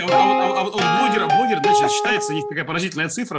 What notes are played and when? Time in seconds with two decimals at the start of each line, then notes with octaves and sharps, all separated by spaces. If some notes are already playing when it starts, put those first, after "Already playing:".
0.08 C4 G#4
0.78 A#3 G#4
1.30 G5
1.64 G#4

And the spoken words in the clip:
Да, а вот, а вот, а а вот блогер, значит, считается, есть такая поразительная цифра,